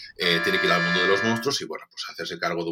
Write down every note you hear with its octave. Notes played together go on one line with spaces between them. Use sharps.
E4 F4 D5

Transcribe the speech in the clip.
eh, tiene que ir al mundo de los monstruos y, bueno, pues hacerse cargo de